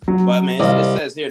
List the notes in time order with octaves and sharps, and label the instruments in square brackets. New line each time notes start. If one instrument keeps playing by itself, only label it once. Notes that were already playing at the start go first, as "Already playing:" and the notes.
[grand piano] F#3
[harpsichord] C2 [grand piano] D#5 F5